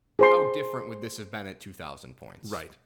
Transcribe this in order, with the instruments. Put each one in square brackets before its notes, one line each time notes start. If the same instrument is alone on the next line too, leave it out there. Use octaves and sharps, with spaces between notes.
[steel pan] G#4 C5 C6